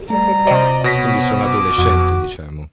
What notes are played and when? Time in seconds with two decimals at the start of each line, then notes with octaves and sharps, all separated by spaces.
0.10 G3 A3 A#5
0.47 C3 C5 D5 D#5
0.84 B2 B3 C#5 A#6 B6
1.45 D6
1.78 F2 F#4